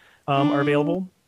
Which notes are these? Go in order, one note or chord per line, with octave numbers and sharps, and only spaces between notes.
D4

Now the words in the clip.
um, are available.